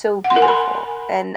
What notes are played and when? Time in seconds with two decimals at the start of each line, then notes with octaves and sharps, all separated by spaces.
0.24 F#5
0.30 C6
0.36 A#4
0.42 G#5
0.48 B5